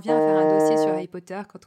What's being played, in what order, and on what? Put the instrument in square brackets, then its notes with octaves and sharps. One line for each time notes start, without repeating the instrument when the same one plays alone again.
[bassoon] D#3